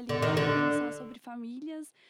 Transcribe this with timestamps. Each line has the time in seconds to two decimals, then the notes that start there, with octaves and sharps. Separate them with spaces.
0.09 D3
0.22 D#3
0.37 D3